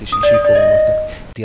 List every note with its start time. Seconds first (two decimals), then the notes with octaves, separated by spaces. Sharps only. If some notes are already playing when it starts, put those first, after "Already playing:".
0.12 D#6
0.23 D5
0.34 D#6
0.45 D5
0.55 D#5